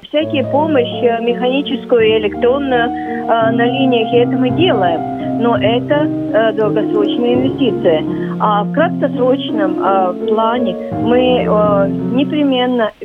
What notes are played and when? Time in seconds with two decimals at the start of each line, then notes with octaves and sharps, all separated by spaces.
0.20 A2 C#5
0.44 D#5
0.56 F#3
0.68 D#5
0.92 A3 F5
1.27 F#3
1.63 A#3
1.99 D#2
2.34 A#3 F5
2.70 D#3 F#5
3.06 A#3 F#5
3.23 F5
3.41 C3 F5
3.60 F#5
3.77 A#3 F5
4.01 F5
4.12 C3
4.25 F5
4.49 C2 F5
4.73 F#5
4.85 C3
4.97 F5
5.20 C3 D#5
5.56 C2
5.91 D#3 D#5
6.28 C#4
6.63 D#3 A4
6.80 F4
6.98 C#4 D#4
7.17 F4
7.34 C#2 F#4
7.58 F4
7.70 A#3
7.82 D#4
7.99 D#4
8.06 F3 F4
8.42 F3
8.78 C3
9.13 C#4
9.48 C#4 D#4
9.66 F4
9.84 A3 F#4
10.20 A#3 A4
10.38 D#5
10.56 A#3 C#5
10.91 D#2 F5
11.15 A#4
11.28 F3
11.40 A4
11.63 C3
11.99 F#3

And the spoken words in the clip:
всякие помощь э, механическую и электронную э, на линиях, и это мы делаем но это э, долгосрочная инвестиция. А в краткосрочном э, плане мы э, непременно